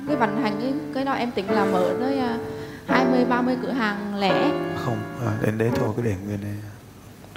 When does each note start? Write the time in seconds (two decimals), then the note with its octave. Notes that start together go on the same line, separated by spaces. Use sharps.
0.07 D3 A3 D4
1.48 A#2 A3 D4 A4 E5
2.88 F3 C#4 G4 A#4 E5
4.28 E3 G3 D4 F4 C#5
5.68 G3 A#3 C#4